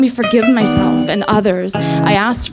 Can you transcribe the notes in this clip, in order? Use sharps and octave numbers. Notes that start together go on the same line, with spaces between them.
D#5
E5
D#3 G3 B3 D5
C#3 E3 G#3